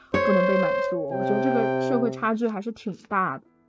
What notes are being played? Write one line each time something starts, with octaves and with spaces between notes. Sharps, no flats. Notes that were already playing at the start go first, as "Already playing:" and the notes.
C5 C#5
C3 G5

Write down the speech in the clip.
不能被满足。我觉得这个社会差距还是挺大的。